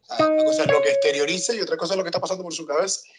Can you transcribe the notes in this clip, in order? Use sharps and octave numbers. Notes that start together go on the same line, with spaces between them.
D#4
C#5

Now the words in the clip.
O sea, una cosa es lo que exterioriza y otra cosa es lo que está pasando por su cabeza.